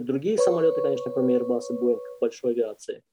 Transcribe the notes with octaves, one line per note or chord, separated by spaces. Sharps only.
B4 C#5 C#6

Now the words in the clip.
другие самолеты, конечно, кроме Airbus и Boeing, большой авиации.